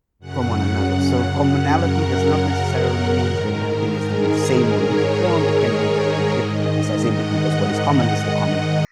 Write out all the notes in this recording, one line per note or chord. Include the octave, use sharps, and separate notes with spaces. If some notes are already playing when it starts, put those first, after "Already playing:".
F#2 C#3 F#5
A#4
A#4
G#2 D#3 A#4
G#4
A#4
C#5
G#2 D#3 D#5
F#5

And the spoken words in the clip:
from one another. So commonality does not necessarily means that everything has to be the same or uniform. It can be very different precisely because what is common is the common